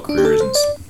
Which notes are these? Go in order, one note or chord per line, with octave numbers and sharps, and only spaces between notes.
D4
G4
A4
C5
D5